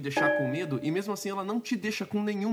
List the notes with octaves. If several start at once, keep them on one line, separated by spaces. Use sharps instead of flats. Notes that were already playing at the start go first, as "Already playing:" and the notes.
D#4 D5 G#5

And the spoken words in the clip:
deixar com medo, e mesmo assim ela não te deixa com nenhum